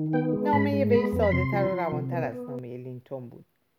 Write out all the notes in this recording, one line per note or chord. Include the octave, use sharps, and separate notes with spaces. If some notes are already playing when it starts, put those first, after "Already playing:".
Already playing: D#3
B3 G5
G#3
G#2 B5
G#3
B3 B5
F2
B5
C3 C6
F3
F3
C3
B3
B3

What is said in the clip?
نامه وی ساده تر و روانتر از نامه لینتون بود.